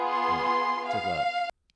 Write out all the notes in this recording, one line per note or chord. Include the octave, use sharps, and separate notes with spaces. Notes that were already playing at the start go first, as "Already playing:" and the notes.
Already playing: B3 F4 G#4
C6
F5